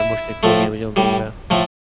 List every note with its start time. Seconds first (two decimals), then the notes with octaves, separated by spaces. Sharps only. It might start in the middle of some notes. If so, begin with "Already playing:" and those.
Already playing: E4 E5
0.43 A2 F3 A3
0.96 A2 G3
1.50 A2 F3 A3